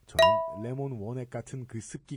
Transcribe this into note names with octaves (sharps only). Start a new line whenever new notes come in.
E5 B5